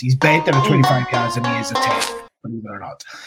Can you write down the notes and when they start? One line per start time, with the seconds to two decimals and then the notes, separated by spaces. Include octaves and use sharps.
0.22 D#4
0.53 F4
0.84 F#4
1.14 F4
1.44 C#4
1.75 C4
1.91 A#3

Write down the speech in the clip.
He's better at 25 yards than he is at 10, believe it or not.